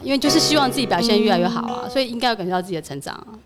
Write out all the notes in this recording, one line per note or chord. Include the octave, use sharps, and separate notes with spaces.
C#2 C3 C4 F#4 A4 D#5
A#3
B3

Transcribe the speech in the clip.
因为就是希望自己表现越来越好啊，所以应该有感觉到自己的成长啊。